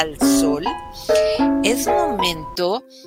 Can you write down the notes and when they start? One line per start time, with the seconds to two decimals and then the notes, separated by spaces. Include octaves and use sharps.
0.21 C#4 G4 E5
0.66 G#5 B5
1.09 A4 D#5
1.39 C#4 E4 A5
1.86 G#4 D5 E5 G#5
2.19 B5